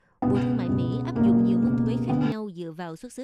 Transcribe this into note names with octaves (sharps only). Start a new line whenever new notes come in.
C#2 B2 B3
C#2 B2
C#2 B2 A#3
C#2 B2
D3 B3